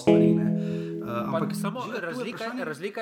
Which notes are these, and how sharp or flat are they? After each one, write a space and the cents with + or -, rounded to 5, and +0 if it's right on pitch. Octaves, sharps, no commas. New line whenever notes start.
E3 +20 G#3 +0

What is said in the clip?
stvari. ne. Uh, Pa, ampak samo Žiga, tu je razlika, je, razlika